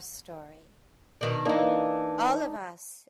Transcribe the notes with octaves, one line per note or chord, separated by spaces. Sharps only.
B2 D#3 D4
E3 A#3 D4 D#4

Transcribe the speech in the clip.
story. All of us